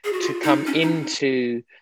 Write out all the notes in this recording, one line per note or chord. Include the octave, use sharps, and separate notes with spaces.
G#4
F#4
F4
D#4
C#4
D#4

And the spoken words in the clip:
to come into